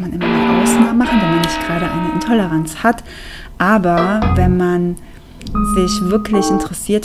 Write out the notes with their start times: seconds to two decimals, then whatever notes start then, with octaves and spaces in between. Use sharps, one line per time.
0.23 A2 A#3 D4 E4 G4 D#5
1.05 D#4 E5
3.97 A#3 G4 E5
4.22 F1 B3 G#4
5.54 C2 G#3 D#6
6.33 D#4 A4 G5 C#6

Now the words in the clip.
man immer mal Ausnahmen machen, wenn man nicht gerade eine Intoleranz hat. Aber wenn man sich wirklich interessiert